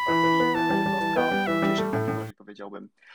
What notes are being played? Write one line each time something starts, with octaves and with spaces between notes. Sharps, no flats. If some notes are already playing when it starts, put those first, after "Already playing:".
Already playing: B5
E3
E3
B3
E3 A5
G3
G3
E3
B3 G5
G3
E3 E5
G3
A3
A2
A2